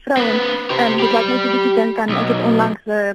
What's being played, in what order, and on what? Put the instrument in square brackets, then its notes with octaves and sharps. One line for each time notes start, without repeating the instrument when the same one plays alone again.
[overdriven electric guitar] C4 B4
G4 C5
G4 B5
B1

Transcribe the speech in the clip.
vrouens. Ehm um, dit laat my so 'n bietjie dink aan ek het onlangs 'n uh,